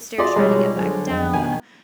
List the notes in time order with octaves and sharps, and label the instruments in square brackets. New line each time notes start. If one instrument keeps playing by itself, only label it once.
[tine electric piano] F4 F#4 [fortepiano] G#4 D5 C6 [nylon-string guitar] D#5
[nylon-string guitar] B2 D#4 C#5 [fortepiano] G3 G#3
[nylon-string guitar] D3 F#3 [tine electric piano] G#4 C5 G#5
[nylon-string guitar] F2 [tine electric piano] D4 D#5 G5
[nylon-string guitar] B2 D#3 [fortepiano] G#5